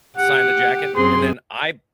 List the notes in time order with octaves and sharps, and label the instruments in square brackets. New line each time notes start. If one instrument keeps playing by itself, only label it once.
[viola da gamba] G4 [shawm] F#5
[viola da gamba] F#2 C4 G#4 [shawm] C6